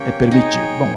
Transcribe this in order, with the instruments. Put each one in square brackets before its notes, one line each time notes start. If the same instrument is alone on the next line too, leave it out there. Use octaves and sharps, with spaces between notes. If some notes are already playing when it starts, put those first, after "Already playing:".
Already playing: [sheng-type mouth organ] A#3 C#4 G4 C#5 G5
[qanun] D#4 [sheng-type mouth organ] G#4 C#5 G5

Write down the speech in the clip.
é permitido? Bom,